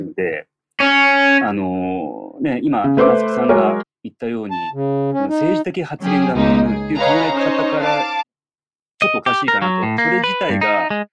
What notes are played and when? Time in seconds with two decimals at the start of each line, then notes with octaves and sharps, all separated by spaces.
0.80 C#4
2.84 C#3
2.97 A3 B4 C5 E5 D6
3.49 F#3 G#3 F#4 A#4 C#5
4.51 A5
4.73 C#3
5.12 C#4
5.29 D#4
6.00 F#3 C#4 G4 G#4
6.33 C#2 A#3 D#4
6.65 G#4
6.97 G#4 B4 C#5 D#5 F5 A#5
7.32 C#4 D#4 C5 C#5 D#5
7.80 F5 A5 D6
9.02 D#5
9.26 G4
9.48 A#4
9.62 F#3
9.83 A2
9.98 A#3
10.24 B4
10.49 G2
10.61 D#4
10.90 G#3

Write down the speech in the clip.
ので、あのね、今、夏木さんが言ったように、その政治的発言がうんぬんっていう考え方から、ちょっとおかしいかなと。それ自体が、